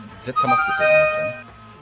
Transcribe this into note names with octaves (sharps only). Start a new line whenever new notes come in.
D#6
G5
F6
G6
D#5